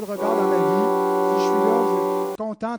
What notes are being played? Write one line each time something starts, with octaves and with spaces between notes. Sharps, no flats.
F#3 D4 F4 G4 B4 C#5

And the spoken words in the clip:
de regard dans ma vie. Si je suis là, vous êtes content,